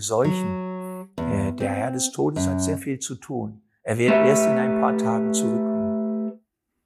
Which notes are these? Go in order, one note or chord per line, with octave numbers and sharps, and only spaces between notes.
F#3
E2
C4
F#2
A3 G4 B4 E5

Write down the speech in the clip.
Seuchen. Äh, der Herr des Todes hat sehr viel zu tun. Er wird erst in ein paar Tagen zurückkommen.